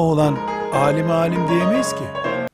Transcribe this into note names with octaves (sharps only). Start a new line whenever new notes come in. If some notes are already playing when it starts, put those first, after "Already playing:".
G#2 F3 G#3 A#4
A#4
G#4
A#4
G#2 F3 G#3 C5
F#2 C#3 G#3
A#4
C#5
D#5
F#2 C#3 G#3 C#5
C#5
C3 F3 A#3 C5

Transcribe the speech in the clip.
olan alime alim diyemeyiz ki.